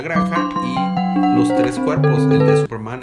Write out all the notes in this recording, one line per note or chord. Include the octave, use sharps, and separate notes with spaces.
F#3 D6
D4 C6
F#3 C6
F#3 G5
F#3 F#5
D4
F#5
D4
C5
D4
C4
D3
A4
C4
A4
D3 B4
A4